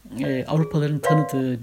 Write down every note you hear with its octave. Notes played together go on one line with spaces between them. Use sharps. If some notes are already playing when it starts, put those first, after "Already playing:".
D5
G#4
A#4 B4 C#5 D5 F5 C6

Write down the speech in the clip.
e, Avrupalıların tanıdığı,